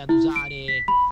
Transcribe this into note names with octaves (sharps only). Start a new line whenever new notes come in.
E4
D7
B6
B5